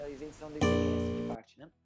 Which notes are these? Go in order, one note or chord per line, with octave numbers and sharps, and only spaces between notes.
A#1 F2 D4 D5